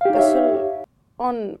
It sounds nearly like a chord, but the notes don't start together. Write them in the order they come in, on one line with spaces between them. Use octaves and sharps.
F5 G4 D#4 C#5 E5